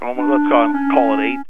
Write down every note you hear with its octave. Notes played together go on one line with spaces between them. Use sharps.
D4
C#4